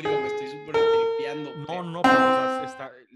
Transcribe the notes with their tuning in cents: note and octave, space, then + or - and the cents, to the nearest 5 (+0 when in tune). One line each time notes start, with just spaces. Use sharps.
G#4 +15
A#4 -40
C4 -10